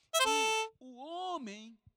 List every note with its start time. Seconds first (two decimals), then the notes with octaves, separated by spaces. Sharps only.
0.14 E5
0.20 C5
0.25 A4